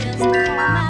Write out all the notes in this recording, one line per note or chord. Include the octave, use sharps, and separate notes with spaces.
B3 F#4 B4 F5 B5
G6 A6 B6 F7
A#5 C#6 E6 F6 G6 A#6